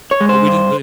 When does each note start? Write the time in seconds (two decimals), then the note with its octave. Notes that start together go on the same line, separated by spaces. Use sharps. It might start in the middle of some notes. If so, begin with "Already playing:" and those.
0.11 C#5
0.20 G#3
0.29 C5
0.46 G2